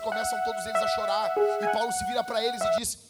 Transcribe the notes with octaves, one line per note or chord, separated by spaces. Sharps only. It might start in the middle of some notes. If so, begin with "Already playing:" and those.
Already playing: E5
F#5
E5
G#4
G#5
F#5
E5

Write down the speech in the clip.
começam todos eles a chorar. E Paulo se vira para eles e diz: